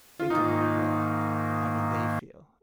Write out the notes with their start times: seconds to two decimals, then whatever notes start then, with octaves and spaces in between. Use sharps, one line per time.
0.19 F4
0.30 G#2 D#3 A#3 D#4